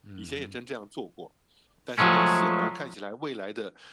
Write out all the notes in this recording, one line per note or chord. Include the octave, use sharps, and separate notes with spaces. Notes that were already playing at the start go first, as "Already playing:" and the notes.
F3 F#3 G#3 A3 C#4